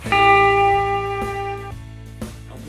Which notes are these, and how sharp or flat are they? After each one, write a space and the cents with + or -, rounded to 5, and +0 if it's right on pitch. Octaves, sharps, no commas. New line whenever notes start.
G4 +25